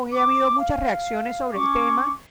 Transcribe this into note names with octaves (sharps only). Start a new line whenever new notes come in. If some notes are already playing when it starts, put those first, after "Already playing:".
D6
F5
C#4 C#6 D6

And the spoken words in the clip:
Hoy ha habido muchas reacciones sobre el tema,